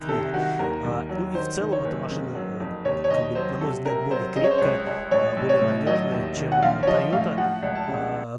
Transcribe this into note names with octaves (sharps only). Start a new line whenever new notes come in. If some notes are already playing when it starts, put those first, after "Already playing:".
Already playing: C2 D#3
C3 A4
D#3 F#4
D#2 A#4
D#2
F#3
D#3 C5
D#3
C#5
F#1
C#3
F#3
F2
D#2 C#5
C#5
D#2 D#5
F#3 C5
C3 A4
C3 A#4
F#3 C5
C#3 D#5
C#5
C5
C#2 C#5
C#2
A1 C#5
A1
C#5
A2
F#3 D#5
D#2
D#3
F#5
A#1 F5
C#5
F3 D#5
A2 F5
F3 F#5
C#2
A5
C#3